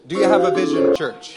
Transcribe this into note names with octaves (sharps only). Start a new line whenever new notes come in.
C#4 E4 F#4 C5
F#4 G4 F5
C4 D4 E4 G#4 A4
C#4 F4 G#4 A4 C5 C#5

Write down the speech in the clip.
Do you have a vision, church?